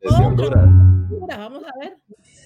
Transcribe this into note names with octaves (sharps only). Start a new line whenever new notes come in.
A#2
B2
F#2